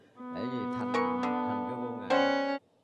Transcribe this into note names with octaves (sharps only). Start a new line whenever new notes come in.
B3
E3 A#4 C#6
D3
G3 C#4 C5 F#5